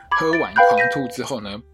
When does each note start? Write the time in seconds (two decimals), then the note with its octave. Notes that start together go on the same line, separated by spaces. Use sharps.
0.12 B5 D6 G#6
0.31 E5 A6 D7
0.56 B4 F5 G5 B5 F#6 G6
0.78 G6 A#6 B6 D#7